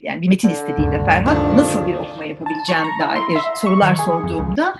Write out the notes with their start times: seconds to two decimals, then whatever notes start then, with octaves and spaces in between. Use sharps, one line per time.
0.44 D3
0.78 D2 G2 C3
1.26 F2 D#3 D4
2.46 A5
2.69 C#6
2.84 A#5
3.01 E4
3.16 C6
3.36 E5
3.66 C#6
3.82 D#3
3.99 G#4
4.24 F2
4.39 C#2